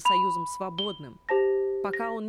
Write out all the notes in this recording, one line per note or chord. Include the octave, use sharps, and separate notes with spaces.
B5 F7
G7
G4 C5 A5 A#6
A#6